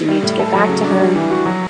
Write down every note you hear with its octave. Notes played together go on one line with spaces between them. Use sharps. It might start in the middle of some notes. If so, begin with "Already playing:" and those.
G3
A2
A4
F#3
C#3
D4
G3
E3
F#4
F#3